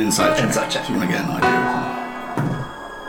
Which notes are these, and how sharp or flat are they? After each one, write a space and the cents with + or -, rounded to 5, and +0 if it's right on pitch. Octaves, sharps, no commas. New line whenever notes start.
D#4 -10 D#5 +0
B3 +0 F#4 +25 B4 +0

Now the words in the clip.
insight check. Insight check. If you want to get an idea of them.